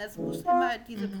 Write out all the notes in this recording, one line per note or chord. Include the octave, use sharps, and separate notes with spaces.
D2 C#3 E3
F4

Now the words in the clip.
Es muss immer diese mhm.